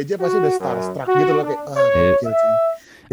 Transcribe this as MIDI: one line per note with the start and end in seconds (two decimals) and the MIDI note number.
0.20 0.58 66
0.60 0.91 42
1.08 1.42 66
1.43 1.64 62
1.76 2.17 73
2.25 2.71 76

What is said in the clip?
aja pasti udah starstruck gitu loh kayak ah Iya. gokil cuy. Di